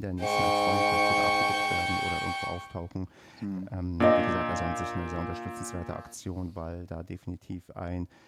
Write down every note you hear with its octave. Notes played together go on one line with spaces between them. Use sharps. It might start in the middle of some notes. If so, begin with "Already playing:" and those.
G#2 G5 C#6
A#2 D4 C#5 D#5